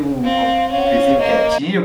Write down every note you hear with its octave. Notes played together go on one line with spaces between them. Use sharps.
C4 F5
C#4 F5
F#5
F5
A#3 D#5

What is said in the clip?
um, um vizinho quietinho,